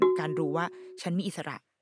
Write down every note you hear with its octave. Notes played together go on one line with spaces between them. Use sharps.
F#4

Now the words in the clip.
การรู้ว่าฉันมีอิสระ